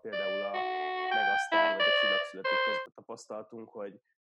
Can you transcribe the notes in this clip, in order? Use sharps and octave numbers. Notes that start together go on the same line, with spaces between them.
D5
F#4
G5
E4
D5
C5